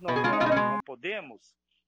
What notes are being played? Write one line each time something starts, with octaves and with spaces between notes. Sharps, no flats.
B2 B4
G#4
G#3 F4
D#4
B2 F4
D#4
C#4
G#3